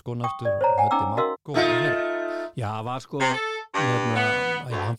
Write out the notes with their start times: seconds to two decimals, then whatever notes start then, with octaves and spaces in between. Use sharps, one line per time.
0.24 G5 C#6 D#6
0.45 D5
0.61 C5 C#5 A#5
0.78 F#5 G#5
0.91 C#4 D#4 G5 A#5 D6 E6
1.17 F#4 A#4 D#5 F5 C6 E6
1.54 A3 D#4 F4
3.20 C3
3.33 A4
3.74 G2
4.15 B3
4.69 D2